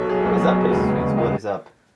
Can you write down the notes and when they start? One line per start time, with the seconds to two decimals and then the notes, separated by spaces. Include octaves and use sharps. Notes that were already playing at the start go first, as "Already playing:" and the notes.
Already playing: B1 B2 F#3 A4 C#5
0.10 G#4
0.25 B1 B2 F#3
0.40 G#4
0.56 G#4
0.70 E1 D#2 C#3 G#3 B4
1.17 C#3 G#3 D#5